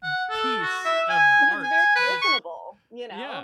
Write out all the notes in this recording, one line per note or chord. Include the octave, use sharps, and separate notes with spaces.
F#5
A4
F#4
E5
G#5
G#5
B4
C#6